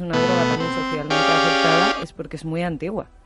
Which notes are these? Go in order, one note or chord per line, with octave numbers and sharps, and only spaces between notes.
B2 A3 B3
C4
C#4 G4 G#4 D5 F5